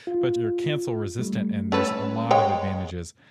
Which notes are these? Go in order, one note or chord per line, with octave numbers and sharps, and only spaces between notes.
F4
G3 A3
C#4 A4 B4
G#3 C#5 G5